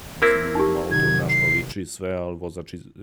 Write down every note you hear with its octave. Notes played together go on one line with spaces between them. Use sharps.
A#3 C4 E4 A#4
D#4 G4
C3 D#3 F#3 G#6
C7